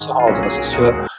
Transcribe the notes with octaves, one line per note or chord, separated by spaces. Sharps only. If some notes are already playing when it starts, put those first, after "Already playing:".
Already playing: G#2 D#3 G#3
F4
B1 A#2 F#3 C#4 F#4
G#4
A#4
D#2 D#3 G#3 F#4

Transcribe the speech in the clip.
zu Hause. Das ist für